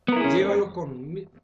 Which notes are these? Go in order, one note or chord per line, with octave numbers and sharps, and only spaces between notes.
B3 C#4 E4 G#4 A#4